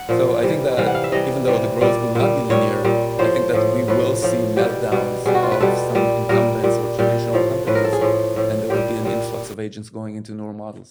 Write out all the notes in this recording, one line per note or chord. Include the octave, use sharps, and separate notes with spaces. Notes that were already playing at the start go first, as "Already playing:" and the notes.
Already playing: F#5
A#2 F3
C3 E3 G3
C3 E3 G3 F5
F#5
F5
E5
C3 E3 G3 D#5
C3 E3 G3
A#2 G3 D5
A#2 G3
A#2 G3 C#5
A#2 G3
A2 F3 C5
A2 F3
A2 F3 B4
A2 F3
B2 G3 G4
B2 G3
B2 G3 G#4
F#4
F4
B4
B2 G3 A4
A#2 G3
A#2 G3 A#4
A#2 G3
A#2 G3
A2 F3
A2 F3 B4
A#4
A4
G#4
A2 F3
A2 F3
A#2 G3 G4
A#2 G3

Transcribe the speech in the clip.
So I think that even though the growth will not be linear, I think that we will see meltdowns of some incumbents or traditional companies, and there will be an influx of agents going into newer models.